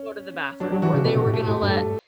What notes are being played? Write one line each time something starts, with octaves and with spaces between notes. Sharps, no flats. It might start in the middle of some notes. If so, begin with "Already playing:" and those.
Already playing: C#4
F#3 D4
F#3 G4
E3 F#4
C#3 G4
B2 G4
B2
F#4
A2
A3
A2 G4
G2
A4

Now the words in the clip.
go to the bathroom, or they were gonna let